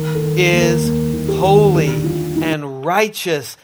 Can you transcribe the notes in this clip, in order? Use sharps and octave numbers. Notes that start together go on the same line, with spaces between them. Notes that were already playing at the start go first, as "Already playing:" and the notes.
Already playing: D#3 A#4
A4
D#3
A4
D#2
A#4
D#2
D#3
G4
D#3
D3 G4
D3 F4
D#4